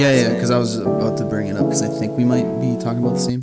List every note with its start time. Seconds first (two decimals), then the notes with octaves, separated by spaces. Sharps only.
0.14 F#3 B3 E4 A4 D5
0.85 D3 A3 E4 G4 D5
1.59 C#3 E3 A3 C#4 E4
2.31 F#3 A3 E4 A4
3.03 C#3 F#3 B3